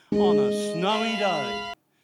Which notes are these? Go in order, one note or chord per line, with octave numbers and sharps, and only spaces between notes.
G#3 D#5
F5 B5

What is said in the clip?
on a snowy day.